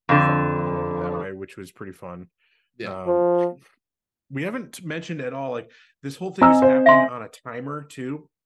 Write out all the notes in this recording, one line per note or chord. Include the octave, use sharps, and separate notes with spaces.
F2 D3
F3
C4 D#5 G#5 A#5 E6
C5
E5 C6